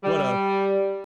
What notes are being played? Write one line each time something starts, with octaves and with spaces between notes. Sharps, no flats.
G3